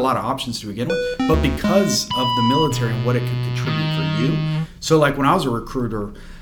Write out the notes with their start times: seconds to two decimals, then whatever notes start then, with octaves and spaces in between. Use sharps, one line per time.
0.90 B4
1.20 C4
1.33 D2
1.64 G#3
2.11 B5
2.71 B2
3.66 D#3